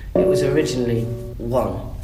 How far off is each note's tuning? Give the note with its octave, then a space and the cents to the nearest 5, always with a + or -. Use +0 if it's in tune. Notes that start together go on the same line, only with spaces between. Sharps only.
F#3 +0 D5 -30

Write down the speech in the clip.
It was originally one,